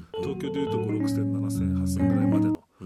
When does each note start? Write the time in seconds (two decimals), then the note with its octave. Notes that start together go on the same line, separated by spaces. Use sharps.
0.14 A4
0.22 F#2 D#3 F#3 A#3 F#4
0.44 A4
0.56 A4
0.67 A2 F#3 A3 A4
0.78 F#4
0.89 D#4
1.00 C#4
1.11 A2 F#3 A#3
1.55 F2 C3 F#3
1.99 A2 F#3 A#3 C#4
2.11 C4
2.22 C#4
2.32 D#4